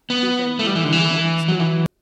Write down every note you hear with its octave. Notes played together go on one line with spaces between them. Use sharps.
B3
A3
G3
E3
D3
E3
F#3
E3